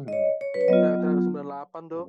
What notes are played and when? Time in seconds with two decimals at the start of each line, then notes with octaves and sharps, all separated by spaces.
0.08 D#5
0.13 C#5
0.41 C#5
0.54 B4
0.61 C#5
0.68 F#3 B3 F4 D#5